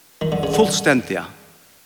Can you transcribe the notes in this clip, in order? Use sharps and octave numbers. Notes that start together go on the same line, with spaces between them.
D#3
D3
C#3
D3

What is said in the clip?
fullstendig